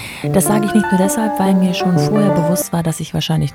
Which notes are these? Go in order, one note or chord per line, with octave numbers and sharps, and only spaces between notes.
D3
F4
F#6
A5
D4
G#5
G3
F#4
D3
D5
D4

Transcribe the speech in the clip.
Das sage ich nicht nur deshalb, weil mir schon vorher bewusst war, dass ich wahrscheinlich